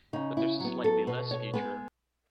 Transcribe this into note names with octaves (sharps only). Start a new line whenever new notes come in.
C#3 D#4
E4
F#3 B3
A4
B2 B4
C#5
G#3 B3 B4